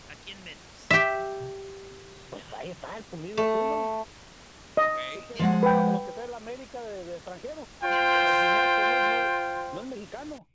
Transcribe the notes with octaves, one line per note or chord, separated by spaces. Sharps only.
G4 E5
A3
D#5
F3 G#3 F#5
B4 G5
F4 C5 G5